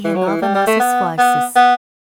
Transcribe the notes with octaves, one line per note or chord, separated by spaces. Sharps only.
E3
F#3
E3
G3
G3
A3
B3
B3
B3